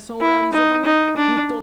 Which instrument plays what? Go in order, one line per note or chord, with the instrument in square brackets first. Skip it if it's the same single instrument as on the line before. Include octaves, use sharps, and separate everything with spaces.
[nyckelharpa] E4
D#4
D#4
D4